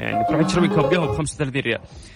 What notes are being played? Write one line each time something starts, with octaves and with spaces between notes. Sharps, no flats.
F5
D#4
F#3
G3
G#4
C#5
G#4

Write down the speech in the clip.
يعني تروح تشربين كوب قهوة ب 35 ريال.